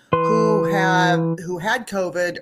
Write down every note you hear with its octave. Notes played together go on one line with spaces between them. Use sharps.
E3 B4 C6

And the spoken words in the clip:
who have who had COVID